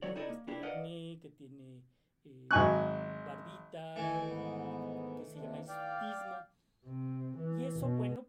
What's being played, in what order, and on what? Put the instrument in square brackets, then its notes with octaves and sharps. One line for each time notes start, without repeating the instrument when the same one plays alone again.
[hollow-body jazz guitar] D3 F#3 C#5 D5
D#4 E4 A4 D5 D#5
A#3
G3 D4 E4 G4
A#4 B4 D5 D#5 F5 F#5
[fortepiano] G#1 F#3 G#5 C#6 F#6
[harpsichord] D#3 E3 A3 [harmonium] G#5
[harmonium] G#2 B3
D#2 C3 D4
D5 F5 G5
[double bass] C3
E3
B2